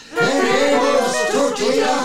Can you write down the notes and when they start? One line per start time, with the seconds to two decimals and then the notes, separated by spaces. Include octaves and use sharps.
0.16 A#4
0.37 F#4
0.49 G4
0.59 A4
0.70 A4
0.81 A4
0.97 C5
1.14 D#5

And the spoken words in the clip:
Veremos tortilla